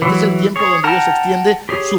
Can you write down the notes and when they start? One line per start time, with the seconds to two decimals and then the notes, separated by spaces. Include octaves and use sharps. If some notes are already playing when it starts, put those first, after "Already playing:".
0.02 E3 F#3
0.56 G#4 C#5
0.84 F#5 G5 A5 A#5 F6
1.69 G4 G#4 C#5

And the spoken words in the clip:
este es el tiempo donde Dios extiende su